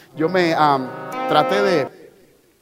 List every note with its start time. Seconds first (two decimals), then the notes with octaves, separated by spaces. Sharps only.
0.13 C3 D#3 F#3
1.11 D#3 F#3 A#3 C4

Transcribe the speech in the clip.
yo me ah, traté de,